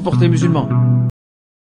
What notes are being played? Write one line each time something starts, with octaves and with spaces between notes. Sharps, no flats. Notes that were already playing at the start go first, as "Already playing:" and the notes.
Already playing: G2 E3 G3
B2
C#3 E3 G3 C#4
B2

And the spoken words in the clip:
porté les musulmans.